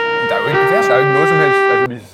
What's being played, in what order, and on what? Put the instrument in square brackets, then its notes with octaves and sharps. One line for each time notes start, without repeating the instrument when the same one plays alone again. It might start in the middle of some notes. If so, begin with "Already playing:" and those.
Already playing: [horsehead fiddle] A#4
G4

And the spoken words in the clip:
Der er jo ikke, der er jo ikke noget som helst. Altså, vi